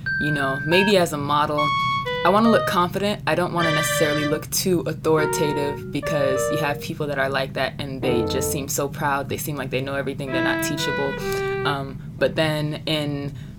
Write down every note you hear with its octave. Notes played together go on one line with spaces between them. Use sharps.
G6
A#5 G#6 E7 G7
C#6
B4
D#5
D5 G6 A6 B6
F#4 A#4 F6
D5
A#4
F2 C3 D#3 B3 A4
E4
B4
G4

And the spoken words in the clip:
You know, maybe as a model, I want to look confident. I don't want to necessarily look too authoritative because you have people that are like that and they just seem so proud. They seem like they know everything. They're not teachable. Um, but then in